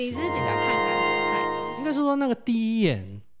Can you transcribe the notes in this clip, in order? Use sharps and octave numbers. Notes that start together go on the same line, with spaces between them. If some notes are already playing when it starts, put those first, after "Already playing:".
G#2 D#3 F4 A#5 C6